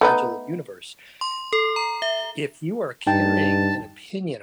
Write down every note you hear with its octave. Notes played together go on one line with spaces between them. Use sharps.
A3 B3 D#4
C6
A4
A#5
E5
G2 D#4 G5 A5